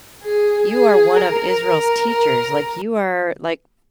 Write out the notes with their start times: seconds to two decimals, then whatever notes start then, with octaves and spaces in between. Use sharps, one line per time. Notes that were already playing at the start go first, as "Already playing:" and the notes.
0.23 G#4
0.70 G#4
1.16 A#4
2.10 A#4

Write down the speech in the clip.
You are one of Israel's teachers. Like, you are like